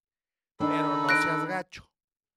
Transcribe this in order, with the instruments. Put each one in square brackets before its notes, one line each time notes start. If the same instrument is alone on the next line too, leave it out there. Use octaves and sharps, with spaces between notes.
[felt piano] D#3 D4 [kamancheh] D#4 B5 [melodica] A4
[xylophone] F#6 A#6 D7